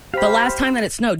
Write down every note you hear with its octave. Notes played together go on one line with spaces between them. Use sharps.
G4 C5 F5 B5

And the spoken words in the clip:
the last time that it snowed.